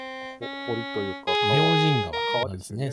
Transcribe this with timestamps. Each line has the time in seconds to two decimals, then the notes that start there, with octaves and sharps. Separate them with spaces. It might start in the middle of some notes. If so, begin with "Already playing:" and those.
Already playing: C4
0.42 C#4
1.27 G#4
2.13 A#4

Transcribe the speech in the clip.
ほ堀というか川、明神川川ですね。